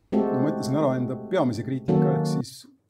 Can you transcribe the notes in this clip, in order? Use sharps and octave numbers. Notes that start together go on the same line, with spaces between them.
G#3 A3 C4 F#4 G4 A4
D#3 F#3 A#3 C#4 F#4 A4